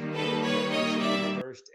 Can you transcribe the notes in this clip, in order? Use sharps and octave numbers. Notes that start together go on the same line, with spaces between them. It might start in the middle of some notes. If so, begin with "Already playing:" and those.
Already playing: D#3 G3 A#3
A4 B4
B4 C#5
C#5 D#5
D5 E5